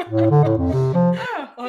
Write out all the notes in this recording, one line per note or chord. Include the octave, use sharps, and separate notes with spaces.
A2
D3
A2
F2
C3
F3